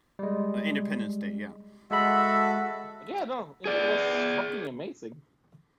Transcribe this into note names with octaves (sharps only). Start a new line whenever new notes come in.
G3 G#3
G#3 F#4 A4 E5 B5
G#4 D5